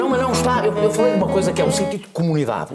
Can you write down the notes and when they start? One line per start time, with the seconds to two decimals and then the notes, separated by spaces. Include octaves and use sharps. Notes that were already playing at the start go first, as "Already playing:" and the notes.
0.11 E2
0.32 E2 E3
0.55 E2 F#3
0.76 D#3 G#3
0.98 G#3 D#4
1.20 E2
1.28 C#4
1.42 E2
1.58 C#4
1.64 G#3 C4
1.73 C#4